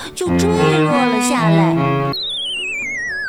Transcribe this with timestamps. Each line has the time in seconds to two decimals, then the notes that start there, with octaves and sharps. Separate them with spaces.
0.26 F2
0.57 D#3
0.91 B3
1.40 E3
1.76 C#3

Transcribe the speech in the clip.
就坠落了下来。